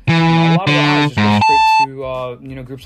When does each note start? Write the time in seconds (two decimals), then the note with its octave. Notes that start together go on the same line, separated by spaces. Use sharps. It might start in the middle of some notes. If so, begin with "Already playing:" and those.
0.09 E3
0.67 D3
1.17 G#2
1.42 A5